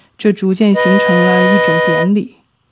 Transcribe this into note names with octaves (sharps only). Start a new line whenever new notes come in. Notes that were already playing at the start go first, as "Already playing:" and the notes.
B4 D#5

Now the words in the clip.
这逐渐形成了一种典礼，